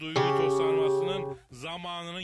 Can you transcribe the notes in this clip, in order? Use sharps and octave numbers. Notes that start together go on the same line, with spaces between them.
C#3 G4